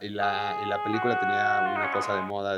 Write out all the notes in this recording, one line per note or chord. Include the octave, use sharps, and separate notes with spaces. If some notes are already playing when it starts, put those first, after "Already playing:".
G#4
F#4
F4
D#4
C#4
B3
G#3